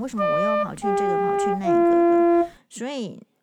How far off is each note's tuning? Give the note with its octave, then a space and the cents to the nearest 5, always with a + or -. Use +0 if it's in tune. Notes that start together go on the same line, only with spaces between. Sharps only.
D5 +35
G4 +35
F4 -35